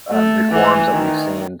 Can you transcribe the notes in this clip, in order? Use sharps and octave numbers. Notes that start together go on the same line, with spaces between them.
A3
E3
D#3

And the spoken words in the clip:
um, reforms that we've seen